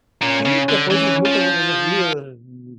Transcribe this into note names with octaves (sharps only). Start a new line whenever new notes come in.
A#2 C#4
C#3
D3
E3 C#4
F3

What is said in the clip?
Que depois de muitas idas e vindas,